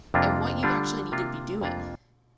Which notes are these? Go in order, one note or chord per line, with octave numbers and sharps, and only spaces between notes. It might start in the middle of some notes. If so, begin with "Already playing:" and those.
F2 C3 A#3 D4 F4
D3 G3 D4 F4
C3 A#3 D4 F4
F2 C3 A#3 D4 F4